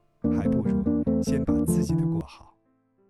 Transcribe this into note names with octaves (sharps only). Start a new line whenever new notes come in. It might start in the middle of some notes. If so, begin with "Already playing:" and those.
E2 A#3 D4
C3 A3 C4
E2 G3 A#3
E2 A#3 D4
E2 A3 C4
E2 A3 C4
E2 A#3 D4
D3 F3 A3
D3 E3